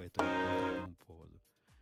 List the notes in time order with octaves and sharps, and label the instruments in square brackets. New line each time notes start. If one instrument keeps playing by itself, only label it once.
[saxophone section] F#2 C#4 [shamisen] D#3 [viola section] D#4 C5 [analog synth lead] A#4